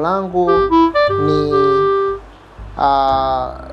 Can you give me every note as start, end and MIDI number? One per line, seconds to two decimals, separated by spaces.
0.47 0.65 67
0.71 0.86 64
0.95 1.08 74
1.10 1.43 67
1.49 2.13 67